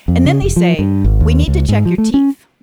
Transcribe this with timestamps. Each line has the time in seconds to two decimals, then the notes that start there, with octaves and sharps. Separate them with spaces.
0.08 F2
0.25 C#3
0.42 F1
0.56 F3
0.79 G2
1.04 G#1
1.20 D#2
1.48 C#2
1.69 G#2
1.85 F3
1.98 A3
2.14 C#4